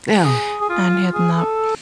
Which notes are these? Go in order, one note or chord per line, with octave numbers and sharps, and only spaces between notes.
G#4
G#4
F4
G#4
A4